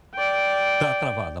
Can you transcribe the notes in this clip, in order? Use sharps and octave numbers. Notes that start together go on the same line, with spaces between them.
D5 G5